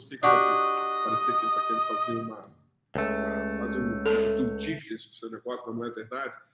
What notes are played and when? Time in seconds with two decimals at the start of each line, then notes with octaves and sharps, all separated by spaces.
0.23 D4 F#4 G4 D#5
2.95 C#2 A3
4.06 A4